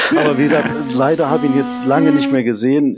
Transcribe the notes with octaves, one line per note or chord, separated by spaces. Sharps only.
A#3
B3
C#4